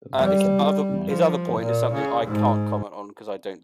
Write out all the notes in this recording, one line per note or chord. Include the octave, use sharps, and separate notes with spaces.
G3
F3
A#2
C#3
G#2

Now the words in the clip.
Uh, his, other, his other point is something I can't comment on because I don't